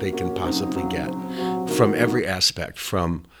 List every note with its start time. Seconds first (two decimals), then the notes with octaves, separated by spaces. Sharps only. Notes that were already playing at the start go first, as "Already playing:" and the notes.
Already playing: A#3 C#4 F#4
0.12 A#3 C#4 F#4
0.44 C#3 F#3 C4 D#4
0.74 C#3 F#3 C4 D#4
1.06 F#3 C4 F#4
1.38 F#3 C4 F#4
1.69 D#3 A#3 D#4 F#4 A#4
1.99 D#3 A#3 D#4 F#4 A#4